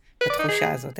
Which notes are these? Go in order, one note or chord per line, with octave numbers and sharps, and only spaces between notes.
B4
D5
D#4
G#4